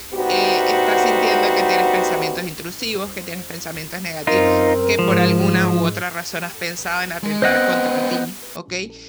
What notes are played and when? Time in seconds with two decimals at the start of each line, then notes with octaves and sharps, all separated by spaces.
0.14 D2 B3 D#4 F#4 G4 C5
4.27 F#2 C4 D#4 F4 A#4
4.99 G#2 F3 G#3
7.24 G#3
7.42 B3 C4 C5 D#5 F#5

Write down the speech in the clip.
eh, estás sintiendo que tienes pensamientos intrusivos, que tienes pensamientos negativos, que por alguna u otra razón has pensado en atentar contra ti, ¿ok?